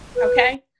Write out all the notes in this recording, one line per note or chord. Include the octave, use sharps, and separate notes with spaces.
B4